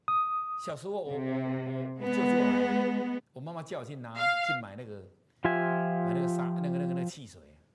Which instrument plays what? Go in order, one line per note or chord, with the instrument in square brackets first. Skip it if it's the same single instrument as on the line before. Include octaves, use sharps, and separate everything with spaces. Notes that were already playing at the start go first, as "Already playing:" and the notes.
[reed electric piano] D#6
[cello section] C3
G#3 B3
[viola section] F5
[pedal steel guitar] F3 F4 G4 E5 G#5